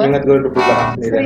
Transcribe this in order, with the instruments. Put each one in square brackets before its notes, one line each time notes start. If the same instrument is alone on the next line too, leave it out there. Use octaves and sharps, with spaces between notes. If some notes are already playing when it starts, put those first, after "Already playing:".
[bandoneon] G3 A3 D4 [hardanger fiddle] E4 F#4